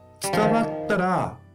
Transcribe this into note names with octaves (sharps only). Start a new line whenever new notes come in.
G3
F3
D#3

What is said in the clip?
伝わったら